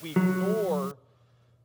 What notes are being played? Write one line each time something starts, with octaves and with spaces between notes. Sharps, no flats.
F#3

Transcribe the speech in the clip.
we ignore